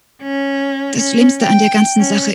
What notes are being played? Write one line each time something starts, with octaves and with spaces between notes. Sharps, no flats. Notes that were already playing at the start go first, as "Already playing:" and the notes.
C#4
C#4
G5
C#4